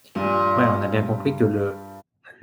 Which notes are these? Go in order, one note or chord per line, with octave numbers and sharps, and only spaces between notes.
G2 A#2 G3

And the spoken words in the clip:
Ouais, on a bien compris que le